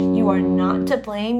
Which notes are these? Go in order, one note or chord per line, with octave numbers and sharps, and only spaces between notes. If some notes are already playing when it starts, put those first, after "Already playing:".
Already playing: F#2